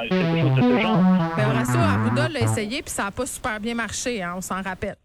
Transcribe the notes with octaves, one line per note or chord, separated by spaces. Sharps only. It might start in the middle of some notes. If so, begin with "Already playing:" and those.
F#3
E3
C3
B3
G3
A3
E3
F#3
E3
C3
B2
B2
G2
A2
B2
A2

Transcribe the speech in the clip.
quelque chose de ce genre. Mais Horacio Arruda l'a essayé puis ça n'a pas super bien marché, hein, on s'en rappelle.